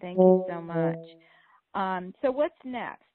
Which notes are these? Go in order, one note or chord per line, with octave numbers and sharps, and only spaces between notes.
F#3
E3